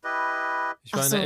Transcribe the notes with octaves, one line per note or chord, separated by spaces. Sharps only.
E4 G4 B4 D#5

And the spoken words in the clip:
Ich war Ach in der so.